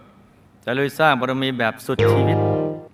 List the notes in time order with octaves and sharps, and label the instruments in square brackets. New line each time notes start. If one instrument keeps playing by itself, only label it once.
[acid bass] G#2 [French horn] D#3 [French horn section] F3 G3 F4 [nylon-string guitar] A#4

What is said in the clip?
จะเลยสร้างบารมีแบบสุดชีวิต